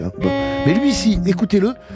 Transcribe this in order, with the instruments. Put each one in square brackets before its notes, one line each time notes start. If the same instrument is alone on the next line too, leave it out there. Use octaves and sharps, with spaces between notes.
[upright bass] A2 [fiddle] C#4
[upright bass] G#3
F#3
F3